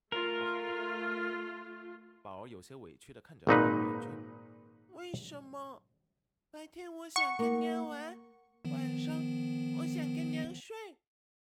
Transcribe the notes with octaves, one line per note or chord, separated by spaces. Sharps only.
A3 F4 A#4
G#1 A#2 D#4 B4
F#5 C#6
A#3
D#3 F3 B3